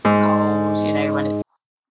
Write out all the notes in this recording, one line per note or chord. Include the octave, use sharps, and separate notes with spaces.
G#2